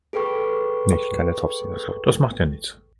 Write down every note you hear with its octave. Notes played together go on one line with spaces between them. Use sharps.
G#4 A4 B4 G5 C#6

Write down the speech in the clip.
nicht keine Top-Szene. So. Das macht ja nichts.